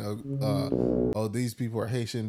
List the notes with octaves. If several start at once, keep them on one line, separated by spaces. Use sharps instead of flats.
C#3
B1